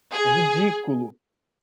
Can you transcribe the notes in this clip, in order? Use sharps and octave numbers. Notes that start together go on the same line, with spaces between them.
G#4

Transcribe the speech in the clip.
É ridículo.